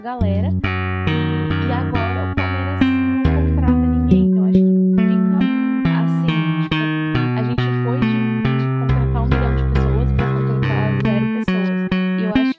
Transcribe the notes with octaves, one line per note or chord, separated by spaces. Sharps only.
F#2
F#2
D#3
F#2
F#2
F#2
C4
D#2
B3
F#3
F#3
A3
C4
E3
D#3
D#3
B2
B2
A3
C3
C2
C2
C2
C2
G2
A3
F#3
F#3
C4